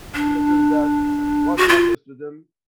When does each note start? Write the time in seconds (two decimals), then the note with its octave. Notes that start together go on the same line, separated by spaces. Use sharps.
0.15 D4
1.57 F#4
1.69 F4